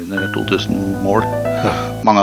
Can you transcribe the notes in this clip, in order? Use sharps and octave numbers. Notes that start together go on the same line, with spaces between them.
G#2 F#6
A1
A1
B3
A1 A5
D5
B3 E5
F#5
A1